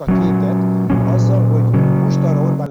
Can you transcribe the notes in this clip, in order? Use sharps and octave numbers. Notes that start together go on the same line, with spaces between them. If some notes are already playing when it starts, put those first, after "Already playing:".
A#2 F#3 C#4
A#2 F#3 C#4
C#3 F#3 C#4